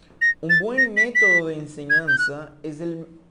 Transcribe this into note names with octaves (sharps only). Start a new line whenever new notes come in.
A#6
A6
A#6
B6
B6
G#6
G6
F#6